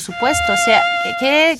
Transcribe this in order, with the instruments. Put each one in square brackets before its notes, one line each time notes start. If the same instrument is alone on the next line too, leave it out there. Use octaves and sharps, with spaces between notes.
[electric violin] F5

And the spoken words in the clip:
supuesto. O sea, ¿qué,